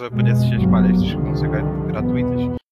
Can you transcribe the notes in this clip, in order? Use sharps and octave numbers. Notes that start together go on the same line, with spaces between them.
F2 B2 G#3
G1 F#3 A#3
C2 G2 D3 D#3 F3
E2 B2 B3